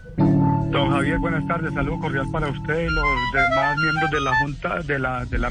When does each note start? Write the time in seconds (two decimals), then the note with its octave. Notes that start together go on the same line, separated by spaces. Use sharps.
0.18 A2 D3 F#3 C#4 E4 A5
2.88 F6
3.03 C6
3.16 B5
3.37 F5
3.51 E5
3.62 A5
3.77 F6
3.97 G5
4.14 D#6
4.31 A5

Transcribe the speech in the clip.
Don Javier, buenas tardes. Saludo cordial para usted y los demás miembros de la Junta, de la, de la